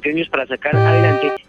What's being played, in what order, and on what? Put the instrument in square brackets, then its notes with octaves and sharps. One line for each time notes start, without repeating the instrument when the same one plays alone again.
[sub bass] A2 [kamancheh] G4 D#5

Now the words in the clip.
gremios para sacar adelante